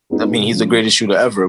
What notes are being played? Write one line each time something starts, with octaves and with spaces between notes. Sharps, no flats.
G#3 B3 D#4
C3
F3 A3 C#4